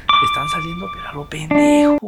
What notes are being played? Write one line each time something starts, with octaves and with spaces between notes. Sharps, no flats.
D6
D4